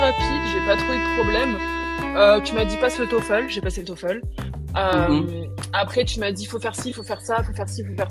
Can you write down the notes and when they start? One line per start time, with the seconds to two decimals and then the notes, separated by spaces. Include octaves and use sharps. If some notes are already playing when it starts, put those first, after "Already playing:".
Already playing: A4
0.21 E4
1.58 E4
2.03 C#4
2.49 D#4
2.94 E4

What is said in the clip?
rapide. J'ai pas trop eu de problème. tu m'as dit passe le TOEFL, j'ai passé le TOEFL. Euh, mhm. Après, tu m'as dit faut faire ci, faut faire ça, faut faire ci, faut faire